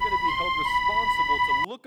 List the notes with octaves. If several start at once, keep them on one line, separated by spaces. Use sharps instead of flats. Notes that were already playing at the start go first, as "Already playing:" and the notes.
Already playing: B5
C6
B5